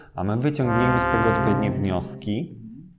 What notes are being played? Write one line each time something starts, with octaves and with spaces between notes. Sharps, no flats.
C#2 G#2 C3 F3